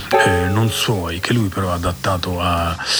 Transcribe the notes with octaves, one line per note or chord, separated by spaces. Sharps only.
G#4 A4 C#5 G5